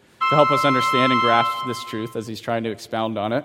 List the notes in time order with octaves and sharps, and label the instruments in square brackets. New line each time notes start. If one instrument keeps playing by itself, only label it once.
[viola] C6 [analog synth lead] E6